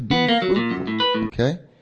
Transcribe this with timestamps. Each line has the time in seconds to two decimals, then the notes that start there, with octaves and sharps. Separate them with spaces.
0.11 B3
0.28 A#3
0.42 F#3
0.56 A#2
0.71 F#2
0.87 A2
1.00 B4
1.14 A2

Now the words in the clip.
be fruitful. Okay?